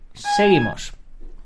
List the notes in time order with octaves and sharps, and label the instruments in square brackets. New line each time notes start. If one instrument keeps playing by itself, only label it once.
[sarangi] G#5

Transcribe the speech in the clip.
Seguimos.